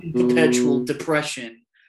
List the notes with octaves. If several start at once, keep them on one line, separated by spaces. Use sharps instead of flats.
B2